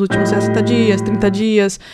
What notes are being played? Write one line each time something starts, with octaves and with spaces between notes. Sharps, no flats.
A2 F3 G3 D#5 G6 A#6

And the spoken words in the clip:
últimos 60 dias, 30 dias,